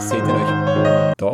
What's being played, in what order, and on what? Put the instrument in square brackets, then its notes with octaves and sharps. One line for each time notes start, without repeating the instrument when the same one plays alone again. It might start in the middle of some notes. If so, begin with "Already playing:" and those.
Already playing: [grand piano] G#2
C5
D#3 G#3
C5
G#2 C5
C#5
D#3 G#3
D#5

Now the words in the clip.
seht ihn euch. Doch.